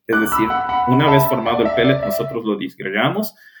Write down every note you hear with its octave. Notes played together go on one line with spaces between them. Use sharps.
D6 F#6
B5 E6
F#5 B5
F#5 B5
B5
E5 A5
D5 F#5
E5
D5
E5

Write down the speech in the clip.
Es decir, una vez formado el pellet, nosotros lo disgregamos